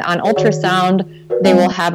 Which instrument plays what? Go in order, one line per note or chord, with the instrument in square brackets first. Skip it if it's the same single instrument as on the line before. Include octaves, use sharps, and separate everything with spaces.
[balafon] G#4 C#5
D#3 F#4 C#5 D5 F#5
F4
F#4 A#4 B4 D5
G3 G#3 C4 D#5 G#5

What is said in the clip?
on ultrasound. They will have